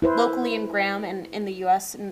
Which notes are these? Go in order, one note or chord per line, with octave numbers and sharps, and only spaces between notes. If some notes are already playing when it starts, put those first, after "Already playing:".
E4 B4 C5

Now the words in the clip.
locally in Graham and in the US